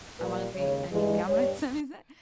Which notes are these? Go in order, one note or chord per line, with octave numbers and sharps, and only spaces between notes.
A#2 G3 B4
D#2 C#3 G#3 C#5
G2 E3 G#3
G2 G3 C#5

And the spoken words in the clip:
אמרתי, אני גם לא אצא מזה,